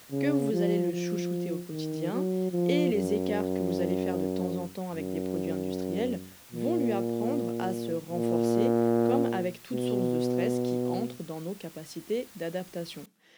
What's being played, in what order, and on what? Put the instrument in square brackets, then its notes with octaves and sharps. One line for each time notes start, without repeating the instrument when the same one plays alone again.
[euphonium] C#3
F3
F3
D#3
F#3
F3
F#2
F#2
A#2
A#2
B2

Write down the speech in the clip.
que vous allez le chouchouter au quotidien et les écarts que vous allez faire de temps en temps avec des produits industriels vont lui apprendre à se renforcer comme avec toute source de stress qui entre dans nos capacités d'adaptation.